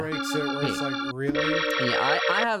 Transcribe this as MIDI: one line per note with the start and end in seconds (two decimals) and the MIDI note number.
0.12 1.11 61
0.12 1.11 86
0.12 1.11 89
1.35 2.44 70
1.35 2.44 72
1.35 2.44 74
1.35 2.44 85
1.35 2.44 88
1.35 2.44 94